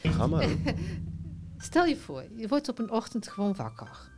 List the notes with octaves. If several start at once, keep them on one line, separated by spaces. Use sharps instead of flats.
G1 E2 D#3